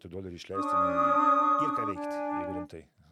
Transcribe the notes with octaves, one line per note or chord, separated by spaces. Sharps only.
C#4 D4 C#6 D#6
D4 G#5